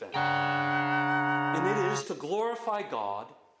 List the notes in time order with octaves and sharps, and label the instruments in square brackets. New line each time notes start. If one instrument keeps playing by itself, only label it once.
[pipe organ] C#3 A#5 [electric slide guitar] D4 G5 [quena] F#5